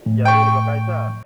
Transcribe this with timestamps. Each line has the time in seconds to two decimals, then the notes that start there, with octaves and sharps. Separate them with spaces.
0.06 A2
0.25 G5 C#6